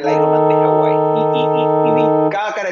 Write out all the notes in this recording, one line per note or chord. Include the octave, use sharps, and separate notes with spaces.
D#3 D#4 A4